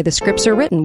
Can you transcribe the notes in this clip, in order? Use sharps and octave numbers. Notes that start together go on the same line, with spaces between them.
A2 G3 C4 A4
F4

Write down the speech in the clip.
The scripts are written.